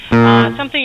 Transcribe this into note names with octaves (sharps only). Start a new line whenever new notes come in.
A#2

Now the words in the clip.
uh, something